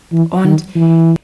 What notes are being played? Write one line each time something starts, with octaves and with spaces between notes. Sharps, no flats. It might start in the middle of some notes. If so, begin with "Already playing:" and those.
E3
D#3
E3